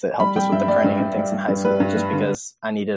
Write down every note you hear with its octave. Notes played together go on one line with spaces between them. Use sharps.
G3 B5
G3 G5
G2 E5
G3 D5
G2
G2
G3
G3
G2
G3 B4
G2
G3
D3